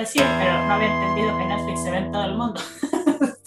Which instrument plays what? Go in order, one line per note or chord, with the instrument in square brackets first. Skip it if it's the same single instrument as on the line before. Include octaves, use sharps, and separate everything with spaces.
[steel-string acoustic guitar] E2 [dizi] C6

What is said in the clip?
decir, pero no había entendido que Netflix se ve en todo el mundo.